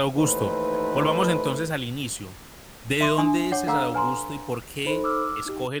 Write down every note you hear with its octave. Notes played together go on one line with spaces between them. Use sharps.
D#2 E3 A3 D#4 B4 C5
E5 C6 D6
D4 G#5 D#6
C#5 F#5 D6
A4 F5 F#5 A#5 D6 E6
B4 G#5 A#5 C6
D#4 A4 C5 B5
D6 E6 F6
D#4 G4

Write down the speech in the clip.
Augusto, volvamos entonces al inicio. ¿De dónde es César Augusto y por qué escoge